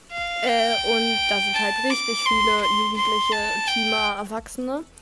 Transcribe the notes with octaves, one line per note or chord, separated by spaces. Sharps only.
F5
G5
A5
D6
C6
C6
C6
A5
G5